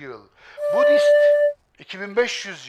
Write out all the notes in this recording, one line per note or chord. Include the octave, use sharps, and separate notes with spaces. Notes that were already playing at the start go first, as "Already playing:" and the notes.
D5